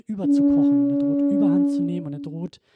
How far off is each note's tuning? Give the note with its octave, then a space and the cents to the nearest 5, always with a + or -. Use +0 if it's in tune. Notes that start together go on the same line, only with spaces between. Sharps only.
C#4 +40